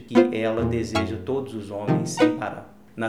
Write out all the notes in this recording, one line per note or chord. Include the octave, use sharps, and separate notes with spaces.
B3 F4 C5
E2 A#2
F#2 E5 G#5 C#6 F6
C3 D#3 F3
D#4 B4 F#5 A#5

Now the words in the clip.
que ela deseja todos os homens sem parar. Na